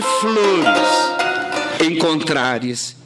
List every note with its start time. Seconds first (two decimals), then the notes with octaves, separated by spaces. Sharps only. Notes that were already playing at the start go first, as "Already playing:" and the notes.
0.02 A4 C5
0.44 F#3 E4 G#4
0.62 D#4 C#5 F5
0.75 F3 A#3 C#4 D#4
1.19 F#4 D#5 F5 F#5
1.52 D4 D#4 D5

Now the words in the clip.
flores encontrares